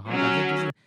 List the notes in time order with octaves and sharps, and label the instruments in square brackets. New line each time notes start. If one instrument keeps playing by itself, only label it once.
[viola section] F#3 C#4